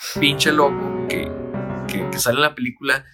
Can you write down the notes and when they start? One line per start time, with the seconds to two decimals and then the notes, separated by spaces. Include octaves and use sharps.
0.15 C2 G3
0.31 C2
0.46 F3 C#4
0.62 B2 F#3
0.77 G#3
0.93 B2
1.08 G#3 C#4
1.23 B2
1.38 B2
1.53 C2 G3
1.69 C2
1.85 G#3
2.00 C#3 F#3